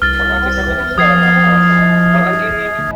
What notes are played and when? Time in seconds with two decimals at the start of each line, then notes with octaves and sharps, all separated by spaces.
0.02 C2 F6 A6
0.98 F3 D#6 G#6 C7